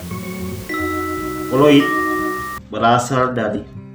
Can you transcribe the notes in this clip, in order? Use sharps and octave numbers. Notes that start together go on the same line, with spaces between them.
A2 F#3 C#6
D#4 F#4 E6 B6
D6 A#6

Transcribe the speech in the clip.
Koloid berasal dari